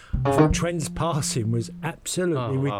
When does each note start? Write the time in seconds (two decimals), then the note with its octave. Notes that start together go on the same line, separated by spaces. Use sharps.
0.13 C3
0.25 C#3
0.38 D#3
0.50 F3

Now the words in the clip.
I thought Trent's passing was absolutely Oh, wow.